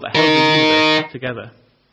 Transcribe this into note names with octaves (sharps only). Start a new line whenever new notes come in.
D#4 A#4